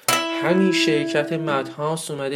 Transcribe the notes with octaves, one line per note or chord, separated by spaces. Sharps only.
E4 E5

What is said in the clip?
همین شرکت مدهاوس اومده.